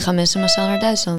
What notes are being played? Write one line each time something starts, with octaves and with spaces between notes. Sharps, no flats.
E5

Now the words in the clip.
gaan mensen massaal naar Duitsland.